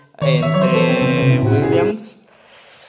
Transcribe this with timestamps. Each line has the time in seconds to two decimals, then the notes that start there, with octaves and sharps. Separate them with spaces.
0.21 D#3 C#5
0.41 E3 E5
0.54 F#3 C#5
0.61 C5
0.69 E3
0.75 A4
0.89 C4
1.02 C#3 C4
1.16 C#4
1.22 C3
1.29 E4
1.43 A2 F#4
1.52 E4
1.62 G#4
1.73 G#4